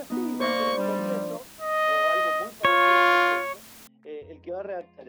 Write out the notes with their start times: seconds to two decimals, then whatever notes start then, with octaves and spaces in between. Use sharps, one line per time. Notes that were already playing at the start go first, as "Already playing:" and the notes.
0.10 B3 D#4
0.40 C2 A#3 C5 D5 C#6
0.77 G3 D4
0.98 F3
1.61 D#5
2.65 F4 C#5